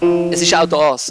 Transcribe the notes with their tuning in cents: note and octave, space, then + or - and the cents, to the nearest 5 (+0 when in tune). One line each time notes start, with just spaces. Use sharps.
F3 -10 E4 +0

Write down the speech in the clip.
es ist auch das.